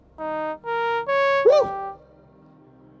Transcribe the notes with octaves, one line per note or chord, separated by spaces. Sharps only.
D#4
A#4
C#5
G4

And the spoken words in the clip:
Uh!